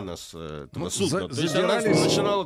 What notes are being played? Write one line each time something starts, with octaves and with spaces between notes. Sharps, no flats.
D#5
G1 F#2 A#2 D#3 C#7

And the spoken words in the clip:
нос этого Ну, судна. за- То есть она начинала